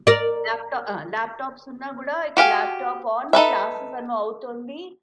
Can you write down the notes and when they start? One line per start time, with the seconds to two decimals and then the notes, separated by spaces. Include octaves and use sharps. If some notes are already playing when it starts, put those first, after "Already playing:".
0.07 A#4 D5
2.37 F#4 G4 F5 G#5
3.33 D#4 A4 B4 E5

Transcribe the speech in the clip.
laptop laptops ఉన్నా కూడా ఇక్కడ ల్యాప్టాప్ ఆన్ క్లాసెస్ అన్న అవుతుంది